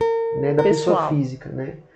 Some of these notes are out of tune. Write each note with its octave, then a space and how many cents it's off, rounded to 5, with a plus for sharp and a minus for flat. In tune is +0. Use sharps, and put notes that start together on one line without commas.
A#4 -35
A#4 -25